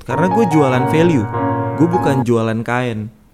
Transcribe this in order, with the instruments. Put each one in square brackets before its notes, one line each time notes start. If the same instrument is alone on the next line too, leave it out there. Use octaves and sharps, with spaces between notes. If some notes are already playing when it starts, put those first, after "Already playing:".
[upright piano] A#2 A#3 C#4 A#5
G#5
F#5
A#2 A#3 C#4 F#5
A#2 A#3 C#4
A#2 A#3 C#4 G#5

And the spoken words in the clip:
Karena gue jualan value. Gue bukan jualan kain.